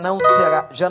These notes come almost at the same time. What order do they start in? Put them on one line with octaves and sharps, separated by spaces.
B4 D#5 F#4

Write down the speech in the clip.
não será, já